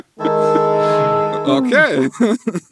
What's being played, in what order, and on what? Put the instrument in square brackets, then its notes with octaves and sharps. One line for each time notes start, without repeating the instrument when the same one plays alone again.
[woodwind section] D#3 [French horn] G#3 [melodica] E4 A4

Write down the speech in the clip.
okay.